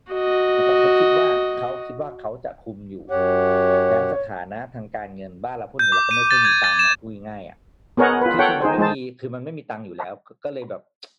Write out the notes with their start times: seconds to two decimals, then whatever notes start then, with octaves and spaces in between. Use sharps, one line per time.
0.12 F#4 D#5
3.10 F#2 G4 C#5 F#5
5.79 G6
5.92 D6
6.11 D#7
6.31 A6
6.45 G#6
6.64 A6
6.79 E7
7.97 B3 G#4 A#4 C#5 D#5 F#5
8.21 F4 B4
8.39 A4 C#5 F#5 G5
8.62 D#4 G#4 C5
8.78 G#3 D#4 C5 A5